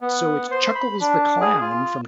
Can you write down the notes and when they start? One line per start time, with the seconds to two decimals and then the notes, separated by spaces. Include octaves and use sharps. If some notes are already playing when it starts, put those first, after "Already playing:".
0.01 B3
0.51 C5
0.75 B5
1.01 D4
1.41 G#4
1.61 F4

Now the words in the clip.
So it's Chuckles the clown from